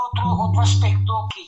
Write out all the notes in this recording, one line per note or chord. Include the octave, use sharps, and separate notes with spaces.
G2
F3
G2